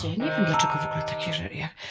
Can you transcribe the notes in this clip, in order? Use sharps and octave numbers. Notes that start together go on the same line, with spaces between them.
C3 D#3
A5 A#5 E6